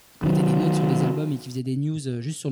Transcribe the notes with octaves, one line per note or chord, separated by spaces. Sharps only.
D#3 F#3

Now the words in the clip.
qui mettaient des notes sur des albums et qui faisaient des news euh, juste sur